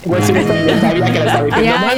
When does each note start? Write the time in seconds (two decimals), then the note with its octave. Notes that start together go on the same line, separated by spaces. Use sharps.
0.11 G#2
0.42 E3 D#5
0.95 A#2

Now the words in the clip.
West Side Story. Ya sabía que lo estaba diciendo Ya, mal.